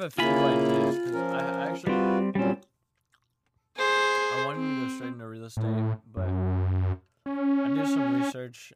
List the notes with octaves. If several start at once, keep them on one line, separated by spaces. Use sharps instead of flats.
C#3 A#3 E4 F4 G#5 B5
F3 C#4 A#4
G3 C4 F4 F#4 B4
A#2 F#3 G3 C4 C#4
G#4 C5
C4
A2
F#2
C#4